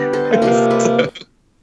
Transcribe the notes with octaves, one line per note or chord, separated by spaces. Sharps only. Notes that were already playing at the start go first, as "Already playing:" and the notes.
Already playing: D3 G3 B3 G4 D5
A4 C5
C3 F3 C4 A4 C5
B4 D5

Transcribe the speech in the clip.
Uh,